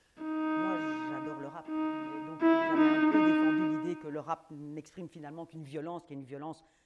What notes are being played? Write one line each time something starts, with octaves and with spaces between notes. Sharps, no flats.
D#4
D#4
E4
D#4
D#4